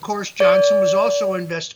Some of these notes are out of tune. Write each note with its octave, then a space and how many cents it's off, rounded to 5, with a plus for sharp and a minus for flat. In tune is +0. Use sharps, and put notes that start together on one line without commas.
D5 -35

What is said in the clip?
course, Johnson was also invest,